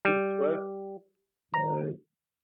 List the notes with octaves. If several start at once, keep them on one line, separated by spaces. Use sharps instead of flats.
G3
A#5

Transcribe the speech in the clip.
Und zwar äh,